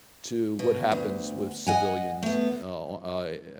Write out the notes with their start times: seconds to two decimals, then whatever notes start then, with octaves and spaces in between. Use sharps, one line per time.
0.59 B2
0.92 D2
1.67 D#5 F#5 G#5
2.23 A3 B3